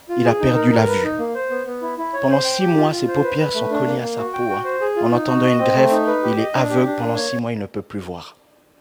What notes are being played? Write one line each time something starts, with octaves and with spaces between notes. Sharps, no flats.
F4
G#4
D#4
A#4
A#4
B4
D#4
A#3
C5
B3
B3
E4
E4
C#5
C5
G5
G4
F4
F4
C5
B4
B4
A3
D4
A#3
A#3
F#4
G5
F#4
C5
G#4
F4
D#4
F#4
D#5
C4
A3
D#4
B4
G4
D#5
D4
G4
D4
A#3
C#5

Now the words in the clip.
il a perdu la vue. Pendant six mois, ses paupières sont collées à sa peau. En entendant une greffe, il est aveugle. Pendant six mois, il ne peut plus voir.